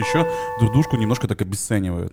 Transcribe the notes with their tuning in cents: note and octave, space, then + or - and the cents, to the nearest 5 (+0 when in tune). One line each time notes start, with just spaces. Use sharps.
B4 +0 A5 +0 C#6 +20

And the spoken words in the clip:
еще друг дружку немножко так обесценивают.